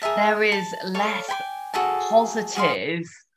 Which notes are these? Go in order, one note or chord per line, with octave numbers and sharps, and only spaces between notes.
G#4 A#4 E5 A5
A5
A4 C#5 D5 F5
G5 G#5 B5 D6
F#4 G#4 A4 A5
F#4 G#4 F5 C6